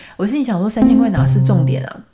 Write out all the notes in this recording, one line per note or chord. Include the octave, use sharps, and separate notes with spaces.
C4
C3